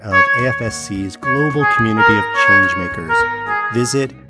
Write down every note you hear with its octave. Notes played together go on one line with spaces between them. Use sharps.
C#5
C#5
G#4
A#4
C#5
A#4
G#4